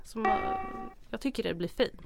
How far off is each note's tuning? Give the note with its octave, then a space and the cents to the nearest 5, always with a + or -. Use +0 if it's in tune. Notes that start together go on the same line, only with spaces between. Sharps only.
G4 -40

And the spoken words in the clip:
Som, eh, jag tycker det blir fint.